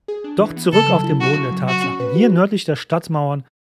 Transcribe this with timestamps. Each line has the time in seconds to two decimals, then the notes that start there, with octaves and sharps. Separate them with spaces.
0.08 G#4
0.24 D4
0.41 E3
0.57 B3
0.72 C#3 A4
0.88 F#3
1.04 E4
1.20 C#4 F#4
1.36 C#3
1.51 F#3
1.67 F#3 F#4
1.84 C#4
2.00 B4
2.15 F#4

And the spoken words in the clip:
Doch zurück auf den Boden der Tatsachen. Hier nördlich der Stadtmauern